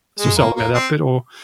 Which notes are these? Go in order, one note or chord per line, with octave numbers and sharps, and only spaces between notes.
G#3
A#3
A#3
C4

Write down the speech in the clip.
sosiale medieapper, og,